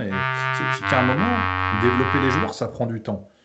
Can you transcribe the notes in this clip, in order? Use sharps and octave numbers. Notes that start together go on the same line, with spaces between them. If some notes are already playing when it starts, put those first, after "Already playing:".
C3
G2
F#2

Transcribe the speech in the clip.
Et c'est qu'à un moment, développer les joueurs, ça prend du temps.